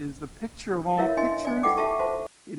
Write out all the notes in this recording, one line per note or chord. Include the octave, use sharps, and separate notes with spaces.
E4 F4 A#4 C#5 E5 F5
D4 E4 D#5 G#5 C6
D5 G#5
D#4 F4 A4 F#5 G5 D6
F4 G4 E5 A5 C#6
F#4 C5 A5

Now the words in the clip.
is the picture of all pictures. It